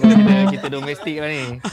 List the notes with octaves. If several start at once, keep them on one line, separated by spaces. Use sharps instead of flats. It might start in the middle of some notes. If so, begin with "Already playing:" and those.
A3
G#3
G3